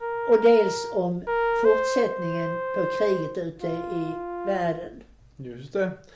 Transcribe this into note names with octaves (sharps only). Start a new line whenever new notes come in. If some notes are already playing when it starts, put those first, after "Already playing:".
Already playing: A#4
A#4
C5
C5
F4